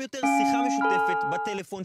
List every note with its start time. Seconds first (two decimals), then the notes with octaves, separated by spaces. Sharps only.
0.23 C#4 F5 G#5 D7
0.81 A4 G#5 B5 F6